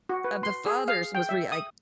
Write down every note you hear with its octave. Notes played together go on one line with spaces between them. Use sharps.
F#4
B4
C6
G#4
F5
G5
E5
D#6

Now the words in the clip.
of the fathers was re-